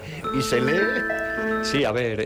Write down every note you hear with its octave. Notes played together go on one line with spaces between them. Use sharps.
A3 E6
A3
A6
E4 G6
A6
E5 B6
A6
A3
E6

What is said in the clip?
vende y se lee. Sí, a ver.